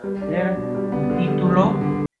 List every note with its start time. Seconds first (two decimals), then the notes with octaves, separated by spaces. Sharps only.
0.04 G3
0.21 D4
0.39 D4
0.56 B2
0.75 G3
0.92 B3
1.10 D3
1.28 G3
1.45 G3
1.63 D3
1.81 D3